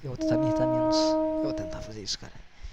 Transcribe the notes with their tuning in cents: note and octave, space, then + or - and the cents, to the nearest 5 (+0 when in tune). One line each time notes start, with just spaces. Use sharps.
D#4 +15